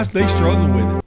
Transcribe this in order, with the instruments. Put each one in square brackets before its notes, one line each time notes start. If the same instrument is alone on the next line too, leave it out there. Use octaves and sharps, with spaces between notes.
[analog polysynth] F2 G3
G3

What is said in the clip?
I, they struggle with it.